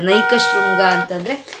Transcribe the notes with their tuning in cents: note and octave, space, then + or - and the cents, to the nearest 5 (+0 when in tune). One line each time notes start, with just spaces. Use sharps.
A#4 +25 F#5 +35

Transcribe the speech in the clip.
ನೈಕ ಶೃಂಗ ಅಂತಂದ್ರೆ